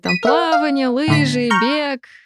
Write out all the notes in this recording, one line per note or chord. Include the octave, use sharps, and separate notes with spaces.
B6 D#7
A#4 E5 F#5
F5
A2 D3 B6
A#5 C#6 F6 G6